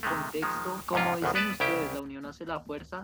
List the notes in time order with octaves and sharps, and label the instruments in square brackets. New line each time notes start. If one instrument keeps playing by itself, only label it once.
[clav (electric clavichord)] C3 D#3 G#3 A3
D#3 F3 G#3
F2 G#2 C3 C#4 F4
G#1 D2 B2 F3
B3 B4 D5 A5
C2 C#3 E4 G4 G5